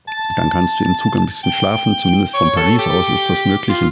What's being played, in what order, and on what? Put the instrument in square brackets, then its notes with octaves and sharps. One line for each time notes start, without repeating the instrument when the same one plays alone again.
[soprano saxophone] A5
G5
C#5
A4
G4
F4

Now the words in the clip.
dann kannst du im Zug ein bisschen schlafen. Zumindest von Paris aus ist das möglich. In